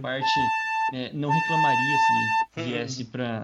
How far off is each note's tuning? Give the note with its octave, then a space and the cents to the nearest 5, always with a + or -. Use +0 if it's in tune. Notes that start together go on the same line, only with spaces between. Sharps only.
A5 +10
A5 +25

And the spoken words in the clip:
à parte, é, não reclamaria se viesse uhum.